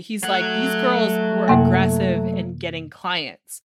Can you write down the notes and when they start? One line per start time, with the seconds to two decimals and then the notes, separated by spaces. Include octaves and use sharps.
0.23 F#3 A3 F#5
1.48 F#2 C3 A#3